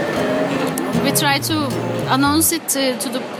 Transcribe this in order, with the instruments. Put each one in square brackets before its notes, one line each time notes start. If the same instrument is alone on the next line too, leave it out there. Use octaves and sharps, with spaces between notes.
[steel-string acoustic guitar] G#3 D#4 G#4 D#5 [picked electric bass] C4
[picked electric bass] C#4
C4
C4
[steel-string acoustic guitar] C3 F3 G#3 D#4 G#4 [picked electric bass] A#3
[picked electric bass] C#3
C3
A#2
G#2
A#2
[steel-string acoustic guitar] F3 G#3 C4 F#4
[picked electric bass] C#3
C3
F#2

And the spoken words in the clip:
we try to announce it to, to, the